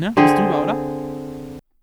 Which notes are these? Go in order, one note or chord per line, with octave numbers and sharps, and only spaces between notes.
D3 C4 G#4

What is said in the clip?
ne? Du bist drüber, oder?